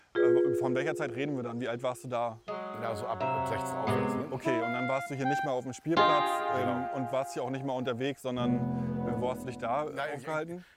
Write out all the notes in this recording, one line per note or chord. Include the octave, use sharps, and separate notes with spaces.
F4 G#4 B4
F#3 G#3
C3 E5 F5 A#5
C3 G#3 B3
E4
F5
G5
F4 G4 G#4 D#5
F1 B3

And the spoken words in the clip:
Äh, Von welcher Zeit reden wir dann? Wie alt warst du da? Na, so ab, ab 16 aufwärts. Ne? Okay, und dann warst du hier nicht mehr auf dem Spielplatz ähm, Genau. und warst hier auch nicht mehr unterwegs, sondern äh, wo hast du dich da äh, Nein, aufgehalten?